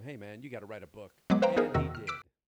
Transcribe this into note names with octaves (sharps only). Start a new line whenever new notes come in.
F#3 G#3 B3 D6
B4 C5 F5 G5 A#5
B3 D#4 G#4 A#4
E2 C3 D#3 F#4 E6
F6
D6 E6 F#6 B6 D7